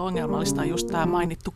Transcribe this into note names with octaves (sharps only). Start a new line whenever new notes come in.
A#3
G3
C#3
F4
A#3
G3
F3